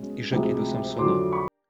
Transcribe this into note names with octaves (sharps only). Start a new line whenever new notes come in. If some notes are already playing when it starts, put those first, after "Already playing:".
Already playing: B2 G#3 C#4
D2 C3 F3 G#3 C4
F2 D3 F#3 C6 D6
B5 C#6